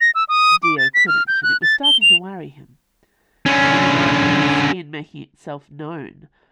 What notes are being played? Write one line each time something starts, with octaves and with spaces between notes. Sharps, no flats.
A#6
E6
D#6
D6
A6
B6
F6
G6
F#6
A6
G7
F7
D3 C#4